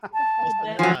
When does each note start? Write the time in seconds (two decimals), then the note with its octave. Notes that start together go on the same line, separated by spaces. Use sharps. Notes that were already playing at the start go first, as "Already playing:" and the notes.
0.14 A5
0.79 F3 F#3 G#5